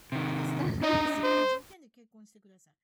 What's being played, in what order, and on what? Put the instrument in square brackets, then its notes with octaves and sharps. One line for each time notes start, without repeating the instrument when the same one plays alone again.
[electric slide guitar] C3 D#3
[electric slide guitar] D4 D#5 A#5 [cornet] D#4
[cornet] C5